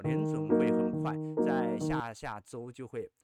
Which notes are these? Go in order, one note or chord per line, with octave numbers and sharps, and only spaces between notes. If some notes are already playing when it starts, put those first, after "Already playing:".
D#3
F#3 A#3 D#4 A#4
D#3
F#3 A#3 D#4 A#4
D#3